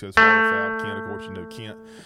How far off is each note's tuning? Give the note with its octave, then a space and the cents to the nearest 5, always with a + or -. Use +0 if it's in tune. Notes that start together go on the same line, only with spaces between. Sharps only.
A3 +15